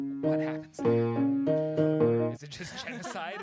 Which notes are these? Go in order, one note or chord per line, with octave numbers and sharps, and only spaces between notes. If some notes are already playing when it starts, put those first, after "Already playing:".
Already playing: C#3
D#3 D#4
C#4
A#2 A#3
C#3 C#4
D#3 D#4
D#3 D#4
A#2 A#3
D#4